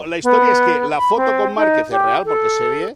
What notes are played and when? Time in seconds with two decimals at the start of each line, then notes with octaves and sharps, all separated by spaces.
0.23 B3
0.97 B5
1.16 C4
1.56 D#4
1.90 G4
2.25 A4